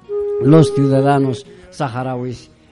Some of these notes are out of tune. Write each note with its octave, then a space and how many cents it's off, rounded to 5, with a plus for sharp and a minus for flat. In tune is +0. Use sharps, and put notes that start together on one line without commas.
G#4 -20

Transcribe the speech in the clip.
los ciudadanos saharauis